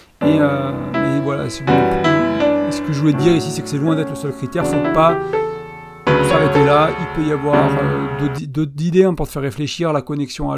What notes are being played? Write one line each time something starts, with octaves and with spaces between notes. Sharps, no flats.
F#2 E3 G3 D4
E4
F#2 E3 G3 F#4
E4
D4
A2 F#3
C#4
E2 C#3 F#3 D4
D4
E4
G4
A4
D2 C#3 F#3 B4
C#5
A4
D2 C#3 G3